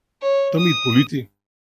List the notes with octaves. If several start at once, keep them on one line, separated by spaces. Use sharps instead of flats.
C#5
D#6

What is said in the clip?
תמיד פוליטי